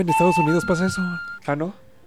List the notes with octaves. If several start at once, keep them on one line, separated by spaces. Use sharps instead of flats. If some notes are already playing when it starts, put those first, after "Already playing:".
A5
F6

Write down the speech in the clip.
En Estados Unidos pasa eso. Ah, ¿no?